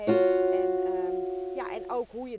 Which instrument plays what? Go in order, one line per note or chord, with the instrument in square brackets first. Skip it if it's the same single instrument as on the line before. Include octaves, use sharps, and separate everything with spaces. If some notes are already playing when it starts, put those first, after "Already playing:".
[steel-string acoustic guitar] F4 F#4 C#5